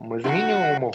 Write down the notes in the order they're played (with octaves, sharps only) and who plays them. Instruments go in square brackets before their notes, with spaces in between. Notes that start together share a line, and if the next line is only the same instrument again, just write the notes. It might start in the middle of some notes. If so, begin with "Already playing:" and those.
[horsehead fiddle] F#4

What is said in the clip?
ми змінюємо